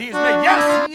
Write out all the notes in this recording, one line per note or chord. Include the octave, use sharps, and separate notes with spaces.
D4 F#4
D4 D#4
E4
F4